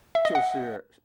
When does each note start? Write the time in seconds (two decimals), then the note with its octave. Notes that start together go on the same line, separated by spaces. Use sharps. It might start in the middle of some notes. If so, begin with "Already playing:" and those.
0.15 E5
0.25 D#5
0.35 F#5